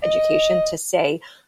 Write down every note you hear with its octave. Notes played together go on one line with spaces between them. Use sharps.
D#5